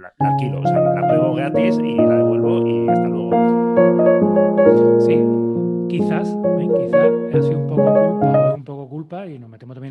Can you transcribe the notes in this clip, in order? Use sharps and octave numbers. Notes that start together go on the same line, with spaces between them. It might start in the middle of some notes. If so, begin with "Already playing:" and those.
C#3 G#5
F3 F5
D#5
F5
F5
D#3 D#5
A#3 C#5
A#2 D#5
A#3
F3 F5
A#3 F5
F3 C#5
D#5
C#5
G#3
C#5
C#5
A#2 A#4
A#3
F3
G#3
F3 C#5
A#4
C#5
A#3
C#5
A#4
C#3 A#4
G#3 C#5
D#5
C#5
C#3 F5
D#5